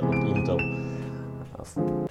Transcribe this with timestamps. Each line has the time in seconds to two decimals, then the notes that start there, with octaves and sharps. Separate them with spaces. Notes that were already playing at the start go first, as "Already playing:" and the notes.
Already playing: C3 E3 G#3 B3
0.12 D7
0.36 D#7
0.59 E7
1.76 D3 F3 G#3 C4